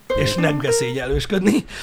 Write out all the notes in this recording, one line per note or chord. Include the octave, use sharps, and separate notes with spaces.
C5
D4
A#4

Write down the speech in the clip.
És nem kell szégyellősködni,